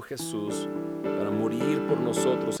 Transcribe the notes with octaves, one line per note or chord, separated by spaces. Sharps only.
E3
G3 D4 A4
E3
G3 D4 A4
E3
G3 D4 A4
E3
G3 D4 A4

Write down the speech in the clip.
Jesús para morir por nosotros